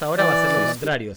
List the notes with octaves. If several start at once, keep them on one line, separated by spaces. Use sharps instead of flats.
E3 D5